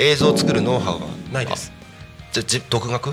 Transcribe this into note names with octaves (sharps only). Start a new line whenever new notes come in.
E3 F#3 G3 A3 C#4
D#3 F3 F#3 A#3 C#4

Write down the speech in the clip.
映像を作るノウハウはないです。あじゃじ独学？